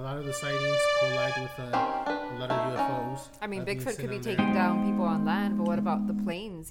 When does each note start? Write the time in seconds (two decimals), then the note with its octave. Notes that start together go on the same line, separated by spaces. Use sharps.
0.18 D5
0.95 G#5
1.73 D#3 C4 C#4 G4 C5
2.06 D4 B4
2.50 A3 D#4 E4
2.76 C#4 D#4 D5
4.39 G#3 B3 D#4 C5 G5